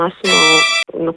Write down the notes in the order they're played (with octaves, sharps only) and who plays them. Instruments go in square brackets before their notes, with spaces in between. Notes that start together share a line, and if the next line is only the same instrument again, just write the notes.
[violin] E5 D6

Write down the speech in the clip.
esmu, nu,